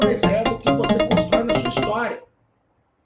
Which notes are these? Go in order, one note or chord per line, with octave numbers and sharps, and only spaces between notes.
G#3 G#4
F2 F4
C4 F4
C#3 F4
F4
G#3
D#4
F2
D#4
C4 D#4
D#4
C3
F4
C3
F4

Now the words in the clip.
mais é do que você constrói na sua história.